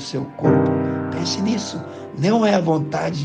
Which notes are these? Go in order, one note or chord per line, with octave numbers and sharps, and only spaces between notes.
G2 C3 D#3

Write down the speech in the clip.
seu corpo. Pense nisso. Não é a vontade